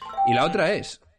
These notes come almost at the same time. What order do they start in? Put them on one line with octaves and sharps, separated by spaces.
C6 A5 E6 E5 G5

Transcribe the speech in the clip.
Y la otra es